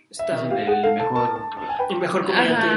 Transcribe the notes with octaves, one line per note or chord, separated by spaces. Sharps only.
E5
G4 F5
G#4 F#5
A4 F5
A4 A5
A#4 A5
A5
A5
G#5
B4 G5